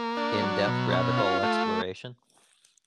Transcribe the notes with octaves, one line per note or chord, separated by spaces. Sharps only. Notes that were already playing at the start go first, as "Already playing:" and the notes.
Already playing: A#3
D4
F#3
B2
C#4
F4
A3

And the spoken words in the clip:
in-depth rabbit hole exploration.